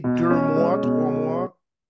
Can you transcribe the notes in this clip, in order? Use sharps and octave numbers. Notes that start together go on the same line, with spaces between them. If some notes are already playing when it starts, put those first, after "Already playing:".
B2
C#4
G#3
B2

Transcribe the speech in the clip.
deux mois, trois mois,